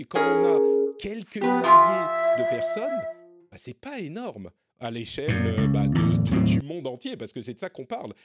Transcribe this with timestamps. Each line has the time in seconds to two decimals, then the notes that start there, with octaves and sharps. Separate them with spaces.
0.15 C#4 G#4 A#4 C#5
1.41 B3 G4 B4
1.64 F3 F4 E5 G#5
5.28 F#2 A#2
5.57 C#2
5.95 D1 E2
6.31 D#2 A2 F#3 C4